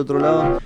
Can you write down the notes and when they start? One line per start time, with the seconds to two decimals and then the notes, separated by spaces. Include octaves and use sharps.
0.11 F#4
0.17 B2 F4 G4
0.34 F4 G4
0.43 C#4